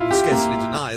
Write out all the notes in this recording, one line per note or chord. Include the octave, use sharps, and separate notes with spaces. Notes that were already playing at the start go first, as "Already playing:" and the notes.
Already playing: E4 F4
G4
A#3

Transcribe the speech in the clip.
can scarcely deny